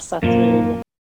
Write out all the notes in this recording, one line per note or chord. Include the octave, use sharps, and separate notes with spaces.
F#2 A#2 F3 A#3